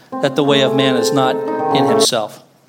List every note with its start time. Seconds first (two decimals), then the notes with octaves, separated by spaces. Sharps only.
0.12 C4
0.25 F5
0.47 A3
0.66 G#4
0.79 C5
0.98 A4
1.24 D#4
1.48 D#4
1.59 D#3
1.71 C#3
1.88 A3